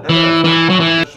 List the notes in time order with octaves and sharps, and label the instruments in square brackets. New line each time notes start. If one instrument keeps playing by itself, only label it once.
[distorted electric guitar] E3
E3
F#3
E3